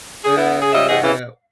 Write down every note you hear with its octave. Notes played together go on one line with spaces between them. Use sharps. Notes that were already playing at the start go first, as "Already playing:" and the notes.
G#4
B3 E4
G#4
G#2 G3 F4 D#5 E5
G2 C3 E3 G#4 D#5 F#5
C#3 E3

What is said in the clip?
É...